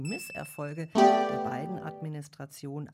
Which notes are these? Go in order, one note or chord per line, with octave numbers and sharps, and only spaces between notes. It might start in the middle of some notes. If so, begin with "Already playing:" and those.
E7
A3 B3 G4 D5